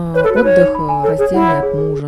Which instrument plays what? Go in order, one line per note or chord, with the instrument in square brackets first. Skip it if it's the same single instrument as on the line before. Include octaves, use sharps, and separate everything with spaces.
[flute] B4 [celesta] C#5
[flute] A4
[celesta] F#4
[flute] B4
[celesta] D#4 [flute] C#5
[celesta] D#4
B5
G#5
[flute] A4 [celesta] C#5
[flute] G#4 [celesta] C#5
[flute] E4 [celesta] F#5
[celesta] C#5
G#4
G#4